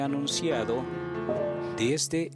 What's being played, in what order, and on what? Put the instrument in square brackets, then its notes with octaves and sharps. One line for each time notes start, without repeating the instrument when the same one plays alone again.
[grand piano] A3
F3
E2
F3
F3
A3
[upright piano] D#5
[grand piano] F3 [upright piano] D5
[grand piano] F3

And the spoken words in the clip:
anunciado desde